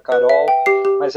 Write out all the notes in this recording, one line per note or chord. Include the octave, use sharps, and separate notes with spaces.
B4
E5
G5
G4 C7
G4